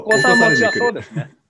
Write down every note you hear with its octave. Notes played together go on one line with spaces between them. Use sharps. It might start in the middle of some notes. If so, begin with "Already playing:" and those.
A6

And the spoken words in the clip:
お子さん持ちはそうですね。